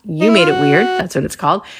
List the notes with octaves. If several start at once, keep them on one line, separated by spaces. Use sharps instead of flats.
D#4
E4
F4
F#4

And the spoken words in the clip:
You Made It Weird. That's what it's called.